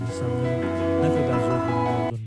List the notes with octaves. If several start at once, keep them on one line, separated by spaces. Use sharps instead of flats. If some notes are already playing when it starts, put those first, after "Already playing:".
Already playing: F#2
E3
B3
E4
F#2
E3
B3
E4
F#2 B5 E6
E3 B5 E6
B3 E5 G#5
E4 F#5